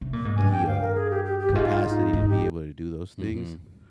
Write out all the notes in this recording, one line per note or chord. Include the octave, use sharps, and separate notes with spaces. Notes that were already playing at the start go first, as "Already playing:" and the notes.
C3
A#2
G#2
G2 G#5
G5
F5
A#4
G#4
G4
G4
G4
G2
G#2 F4
D#4
G#2 D#4
G4